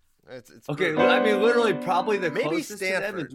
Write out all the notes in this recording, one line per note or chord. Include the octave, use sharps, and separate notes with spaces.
B3 D4 B4 C5 F#5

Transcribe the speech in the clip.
It's, it's Okay, brutal. I mean, literally, probably the Maybe closest to them Stanford.